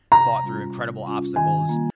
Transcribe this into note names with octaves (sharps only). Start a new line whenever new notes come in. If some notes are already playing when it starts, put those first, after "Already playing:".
C3 A#5
G3 C#4 F4
C3
G3 C#4 F4
D#3 G#5
G3 A#3 F4